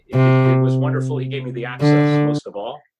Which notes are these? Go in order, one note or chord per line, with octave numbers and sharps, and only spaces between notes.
C3
D3